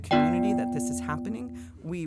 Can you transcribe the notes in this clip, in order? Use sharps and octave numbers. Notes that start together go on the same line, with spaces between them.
B3 F4 D5 G5